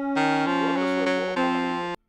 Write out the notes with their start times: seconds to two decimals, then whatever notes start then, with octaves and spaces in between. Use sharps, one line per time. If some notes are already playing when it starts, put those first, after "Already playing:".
Already playing: C#4
0.16 D#3
0.47 F3
0.77 F#3
1.06 F#3
1.36 F3 C4